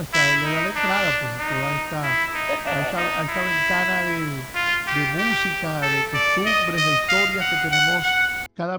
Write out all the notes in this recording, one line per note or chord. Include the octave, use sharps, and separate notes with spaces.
E4
D#4
D4
D#4
E4
D#4
D4
D#4
E4
F4
G4
G4
A4
D5
D#5
D#5
F5
F#5
F#5
F#5